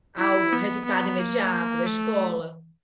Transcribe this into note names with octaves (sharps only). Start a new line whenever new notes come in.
E4
B3
B3
A#3
A3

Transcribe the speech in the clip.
algo, resultado imediato da escola.